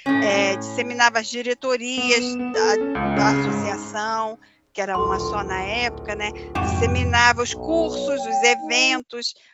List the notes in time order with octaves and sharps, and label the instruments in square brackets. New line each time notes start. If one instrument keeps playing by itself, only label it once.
[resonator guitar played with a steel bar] A2 C#4
[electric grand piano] B3
E7
B3
A4
C#4
C#2
C#3
G#2
[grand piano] D1 A#1 A4 [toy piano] C6
[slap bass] F2 G#2 C3 [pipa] F#4 G4
[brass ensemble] B1
C#5
G5
D#4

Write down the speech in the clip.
é, disseminava as diretorias da, da associação, que era uma só na época, né, disseminava os cursos, os eventos,